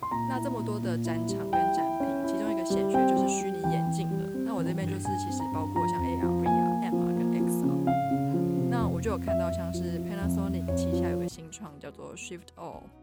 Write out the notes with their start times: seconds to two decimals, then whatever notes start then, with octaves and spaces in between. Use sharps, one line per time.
0.03 C6
0.11 A#2 A#5
0.35 E4
0.58 A#2
0.82 A#2
1.05 E4
1.29 G3
1.53 E4 G5
1.77 E4
2.00 C#4
2.23 E4
2.47 E4
2.70 G3
2.94 C4 G5
3.16 G3
3.41 G3
3.64 E3 G5
3.87 E3
4.11 G3
4.34 C4
4.58 E3
4.81 G2
5.05 G2 G#5
5.29 C4
5.40 A#5
5.52 G2
5.75 F3 A#5
5.98 F2
6.23 F3
6.46 A#3 G#5
6.69 A#3
6.92 F3
7.16 A#3
7.40 F3
7.63 C#3
7.86 C#3 F5
8.11 C#3
8.34 F3
8.57 C3
8.80 F2
9.04 F2
9.27 F2 E5
9.52 F2
9.74 F3
9.98 F3
10.22 F2
10.46 F2
10.68 F2 C#5
10.92 F3